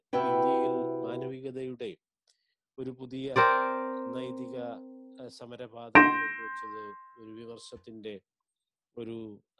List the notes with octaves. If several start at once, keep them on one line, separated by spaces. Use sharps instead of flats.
C3 E4 F#4 B4 G5
C4 A#4 C5 D5
C6 G6 A#6 D7 E7